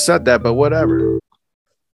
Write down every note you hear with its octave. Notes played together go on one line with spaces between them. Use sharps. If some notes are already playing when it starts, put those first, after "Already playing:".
Already playing: D5
E2
B2
E2
E4
G4
G3 A4